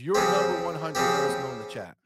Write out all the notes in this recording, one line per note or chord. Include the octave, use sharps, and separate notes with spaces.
C#3 F3 C4 G4
C#3 F3 C4 G4